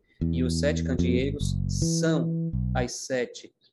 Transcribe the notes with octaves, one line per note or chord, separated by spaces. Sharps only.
E2
F2
G#1
F#1
E3
B1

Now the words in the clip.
E os sete candeeiros são as sete